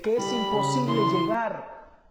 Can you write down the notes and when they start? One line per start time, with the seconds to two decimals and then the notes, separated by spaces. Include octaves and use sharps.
0.18 G3 B5
0.53 C#3
0.87 E3 C6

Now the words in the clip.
que es imposible llegar